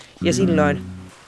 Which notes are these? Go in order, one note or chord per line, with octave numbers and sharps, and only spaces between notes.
F#2
B2
F#2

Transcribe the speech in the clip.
Ja silloin